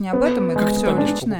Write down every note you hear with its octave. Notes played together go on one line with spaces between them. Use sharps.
B3
G#3
D4